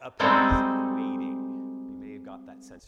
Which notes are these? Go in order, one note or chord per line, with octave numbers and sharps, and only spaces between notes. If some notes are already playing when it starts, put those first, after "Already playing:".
G3 G#3 C4 D#4 F#4 A4